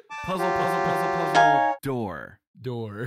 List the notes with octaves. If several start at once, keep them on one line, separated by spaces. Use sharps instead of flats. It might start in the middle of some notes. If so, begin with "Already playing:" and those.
A5 D6
F#3 F4 G4
D#4 F5 G#5
C#5